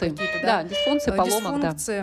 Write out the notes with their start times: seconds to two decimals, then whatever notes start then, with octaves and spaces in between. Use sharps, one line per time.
0.19 D#5
0.72 D5
1.25 A#4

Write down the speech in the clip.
там какие-то, да? Да, дисфункции, поломок, дисфункции.